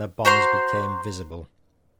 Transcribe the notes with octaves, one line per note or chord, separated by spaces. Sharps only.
F#4 C5 A#5 C6